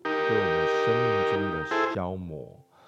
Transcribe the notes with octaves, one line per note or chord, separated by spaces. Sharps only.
D#4 G4 A#4
E4 G#4 A4 C5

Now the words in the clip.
对我们生命中的消磨，